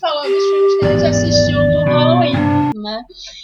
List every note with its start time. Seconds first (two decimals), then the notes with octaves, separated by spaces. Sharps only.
0.24 G4
0.82 G#1 E2 G#2 D5
1.86 B2
2.33 G2 C3 D4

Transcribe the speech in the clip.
falou dos filmes que a gente assistiu no Halloween, né?